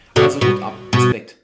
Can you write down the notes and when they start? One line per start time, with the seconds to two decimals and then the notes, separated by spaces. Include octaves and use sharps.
0.16 B2 D3
0.41 B2
0.93 B2